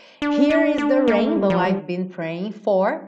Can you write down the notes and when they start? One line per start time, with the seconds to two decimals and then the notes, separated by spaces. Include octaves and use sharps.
0.22 D4
0.50 D4
0.78 D4
1.08 A#3
1.22 A3
1.36 G3
1.50 F3
1.65 G3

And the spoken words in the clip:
Here is the rainbow I've been praying for.